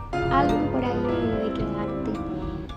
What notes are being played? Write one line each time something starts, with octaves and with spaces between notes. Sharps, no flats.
C#3 F4 F5
F3 G#3 B3
C#3
F3 G#3 B3
A#2 E4 E5
G3 C4
A#2
G3 C4
G#2
D#3 F#3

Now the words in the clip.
algo por ahí debió de quedarte